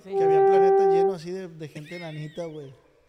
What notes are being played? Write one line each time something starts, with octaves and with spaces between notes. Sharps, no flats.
G4